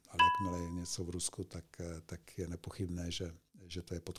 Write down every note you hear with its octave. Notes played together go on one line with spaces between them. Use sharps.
B5 G#6 E7 F#7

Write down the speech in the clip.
Ale jakmile je něco v Rusku, tak, tak je nepochybné, že, že to je pod